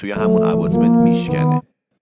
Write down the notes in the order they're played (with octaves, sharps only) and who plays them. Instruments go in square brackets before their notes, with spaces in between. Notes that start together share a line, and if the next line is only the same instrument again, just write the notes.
[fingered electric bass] F#3 [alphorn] A3
[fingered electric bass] F3
E3
F#3
[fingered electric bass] F3 [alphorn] A#3
[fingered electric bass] F3
[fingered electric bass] D#3 [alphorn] B3